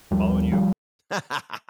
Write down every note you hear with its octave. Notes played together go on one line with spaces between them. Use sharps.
D#2 F3 G3
F3 G3